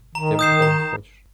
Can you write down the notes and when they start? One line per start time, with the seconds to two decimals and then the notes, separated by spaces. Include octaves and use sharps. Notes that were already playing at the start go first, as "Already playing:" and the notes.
0.15 D#3 A#5
0.39 D#6 G6 C7 E7
0.62 A#5